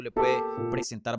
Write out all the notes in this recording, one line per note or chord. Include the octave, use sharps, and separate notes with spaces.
A#3 G4 A4
A#2